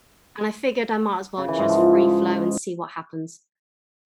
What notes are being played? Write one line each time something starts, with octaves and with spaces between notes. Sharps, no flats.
C#3
E3
G#2
F3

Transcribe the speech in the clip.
And I figured I might as well just free flow and see what happens.